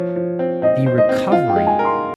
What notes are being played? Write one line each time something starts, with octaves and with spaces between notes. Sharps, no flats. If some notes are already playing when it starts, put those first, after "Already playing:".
Already playing: F3 C#5
F3
C4
C4 D#5
C5
D#5
C4
F4 F5
G5
G#3
G#5
A#4
C6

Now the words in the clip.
the recovery